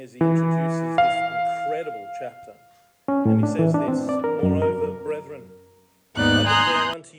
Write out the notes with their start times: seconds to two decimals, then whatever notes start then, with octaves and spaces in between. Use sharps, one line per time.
0.21 E3
0.98 F5
3.08 C#4
3.25 A2
3.43 D4
3.59 E3
3.74 D4
3.88 C4
4.09 D5
4.24 A#4
4.43 F#2
4.62 A#4
6.16 D#2 G#2 B3 D#4 D5 F#6
6.46 G#5 A#5 C6 D#6 F#6 G6